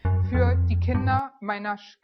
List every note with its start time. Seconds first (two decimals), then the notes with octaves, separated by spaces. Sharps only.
0.05 F#2
0.34 F2
0.94 G2